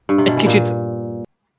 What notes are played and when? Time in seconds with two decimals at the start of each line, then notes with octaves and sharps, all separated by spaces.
0.09 G2
0.18 C3
0.28 B2
0.37 E3
0.46 A#2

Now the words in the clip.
egy kicsit